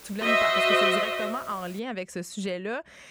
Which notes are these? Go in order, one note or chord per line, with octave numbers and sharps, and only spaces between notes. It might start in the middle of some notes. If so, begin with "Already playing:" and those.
F#4 C5 D#5 E5